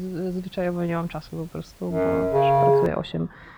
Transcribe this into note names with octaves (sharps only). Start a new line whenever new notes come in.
F#2
C#3